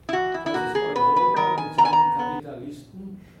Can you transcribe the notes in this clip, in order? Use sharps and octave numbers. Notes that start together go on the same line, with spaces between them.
E4
E3 F#4
E4
E4
A#3 F#4
G#4
B3 B4
B4
D#3 A#4
G#5
B3 A#5
G#5
A#5
B3